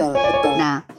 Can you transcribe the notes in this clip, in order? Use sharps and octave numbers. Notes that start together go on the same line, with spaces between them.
C#5 G#5
D5
C#5
A4